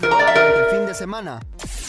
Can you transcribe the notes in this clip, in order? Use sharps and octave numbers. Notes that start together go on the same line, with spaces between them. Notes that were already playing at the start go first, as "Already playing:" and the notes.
A#4
A#5
D5
E5
A#4